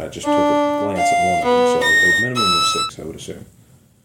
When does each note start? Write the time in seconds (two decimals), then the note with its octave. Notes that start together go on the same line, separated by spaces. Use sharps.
0.24 D4
0.94 F5
1.43 B3
1.82 A#6
2.35 E6